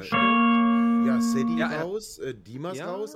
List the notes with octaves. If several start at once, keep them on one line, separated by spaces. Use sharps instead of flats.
A#3 C#5